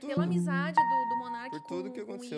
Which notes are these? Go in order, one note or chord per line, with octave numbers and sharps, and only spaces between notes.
F3
A#5